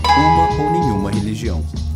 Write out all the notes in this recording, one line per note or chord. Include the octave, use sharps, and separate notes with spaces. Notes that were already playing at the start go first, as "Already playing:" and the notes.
G#4 B5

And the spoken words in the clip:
uma ou nenhuma religião.